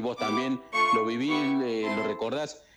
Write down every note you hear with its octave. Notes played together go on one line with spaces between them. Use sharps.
B3 E4 G4 D6
A3 D4 F4 C#6
B3 E4 G4 C#6
C4 E4 A4 C6